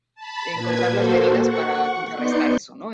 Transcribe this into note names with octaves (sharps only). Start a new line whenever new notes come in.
A5 B5
A#2 B4 G#6
A#3 F#4 A4 C5
F#5 C#6
B3 D#4 D5 C6 G6 C#7